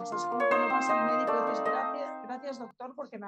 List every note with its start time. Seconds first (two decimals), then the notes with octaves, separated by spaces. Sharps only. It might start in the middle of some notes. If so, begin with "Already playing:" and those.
Already playing: A#3 D4
0.12 F4
0.32 A#3
0.40 C#5
0.51 D#4 C5
0.70 C4
0.89 D#4 D#5
1.08 D#4
1.27 A3 D5
1.47 D#4
1.65 A3 D#5